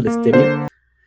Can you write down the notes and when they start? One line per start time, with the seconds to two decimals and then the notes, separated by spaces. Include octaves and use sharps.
0.07 A#3
0.33 D3 C5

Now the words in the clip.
la histeria.